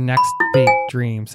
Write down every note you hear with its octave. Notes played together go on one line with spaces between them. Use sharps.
B5
E4
C5
G#5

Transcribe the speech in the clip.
next big dreams?